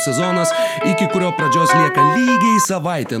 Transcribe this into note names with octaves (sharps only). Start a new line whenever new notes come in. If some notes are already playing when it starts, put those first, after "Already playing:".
Already playing: E5
E4
E4
A4
A4
C5
F#4
C5
C5